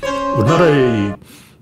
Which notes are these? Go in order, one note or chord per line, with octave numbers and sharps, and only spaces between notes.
C#4 C5 C#5
G#3 D4 F4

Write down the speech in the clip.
우리나라의